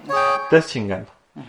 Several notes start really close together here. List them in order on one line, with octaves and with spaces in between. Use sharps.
C#5 G#4 G5